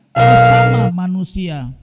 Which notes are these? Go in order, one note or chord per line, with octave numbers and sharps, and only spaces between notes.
B1 A#3 F5